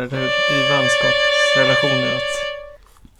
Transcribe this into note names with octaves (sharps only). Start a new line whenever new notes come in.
C#5 D5